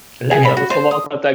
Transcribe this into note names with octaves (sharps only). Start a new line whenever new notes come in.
G#4
B5
F#4
C5
D#6